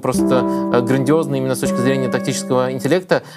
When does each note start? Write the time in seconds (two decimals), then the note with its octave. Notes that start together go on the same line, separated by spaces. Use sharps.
0.14 G3 E4
1.65 G3 C#5